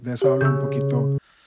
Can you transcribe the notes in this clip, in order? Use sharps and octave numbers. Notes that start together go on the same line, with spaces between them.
G4 C#5
C#3 E6 G6